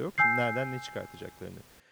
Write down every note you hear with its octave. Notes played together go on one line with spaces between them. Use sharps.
G#5 E6 G6 C7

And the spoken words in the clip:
yok. Şimdi nereden ne çıkartacaklarını